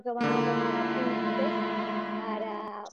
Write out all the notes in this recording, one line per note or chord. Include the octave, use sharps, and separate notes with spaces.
D3 G#3 A#3 E4 F4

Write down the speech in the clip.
que van a tomar apuntes para,